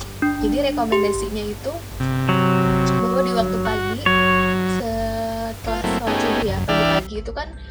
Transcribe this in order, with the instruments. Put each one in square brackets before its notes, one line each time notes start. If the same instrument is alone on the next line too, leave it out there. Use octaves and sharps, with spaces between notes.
[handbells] D4
G4
[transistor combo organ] C3
[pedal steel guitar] F#3
[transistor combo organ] F#4
[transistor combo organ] F#3 [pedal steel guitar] C#5
[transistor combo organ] F4
F#3 A3 A#3 C4 E4
A3 B3 C#4 D#4 G4 G#4
F#2
E3 D4 D5 E5 G5 F6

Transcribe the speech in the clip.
Jadi rekomendasinya itu bahwa di waktu pagi setelah sholat subuh ya pagi-pagi itu kan